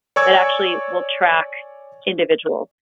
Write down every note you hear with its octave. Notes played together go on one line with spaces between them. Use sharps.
C#5 D5 G#5 C#6 E6 G#6